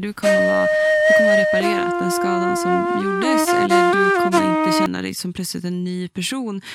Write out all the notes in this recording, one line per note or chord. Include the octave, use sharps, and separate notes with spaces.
D#5
F4
G4
D#4
F4
F4
G4
F4
F4
D#4